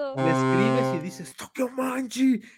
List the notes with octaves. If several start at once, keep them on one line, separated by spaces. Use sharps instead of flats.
C3